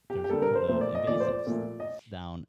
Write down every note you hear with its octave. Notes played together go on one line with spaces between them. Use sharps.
G4
G4
D3 G3 A#3 A4
A#4
C5
A#2 F3 A3 C5
D5
D#5
A#2 F3 A3 D5
C5
D5
A#2 F3 A3
D#5